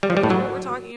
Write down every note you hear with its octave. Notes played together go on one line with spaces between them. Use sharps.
G3
F3
G3
A2
F#3